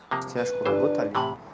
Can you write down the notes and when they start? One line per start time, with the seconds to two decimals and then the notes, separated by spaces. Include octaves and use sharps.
0.11 C3 F3 A#3
0.37 B4
0.66 G1 E3 D4 C5
1.15 A2 C3 E3 G4 B5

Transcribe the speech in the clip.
Тяжко работали.